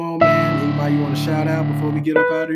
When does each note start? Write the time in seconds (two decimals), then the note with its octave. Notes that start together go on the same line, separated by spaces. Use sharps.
0.21 A2 D3 E5
2.16 B4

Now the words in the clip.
on, man? Anybody you want to shout out before we get up out of